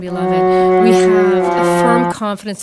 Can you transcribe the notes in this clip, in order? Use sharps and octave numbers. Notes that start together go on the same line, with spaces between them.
F#3
F3